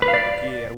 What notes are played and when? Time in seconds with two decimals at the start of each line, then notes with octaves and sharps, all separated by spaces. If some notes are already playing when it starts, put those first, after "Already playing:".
0.02 B4
0.08 F5
0.14 D5